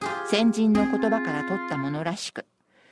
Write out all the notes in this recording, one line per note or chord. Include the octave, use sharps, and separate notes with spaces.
F4 G4 G#4
C4 G#4
F4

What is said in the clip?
先人の言葉から取ったものらしく